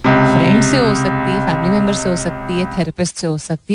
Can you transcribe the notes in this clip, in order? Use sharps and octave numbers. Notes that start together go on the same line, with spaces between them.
C#2 C3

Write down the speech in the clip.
फ्रेंड से हो सकती है फैमिली मेंबर से हो सकती है थेरेपिस्ट से हो सकती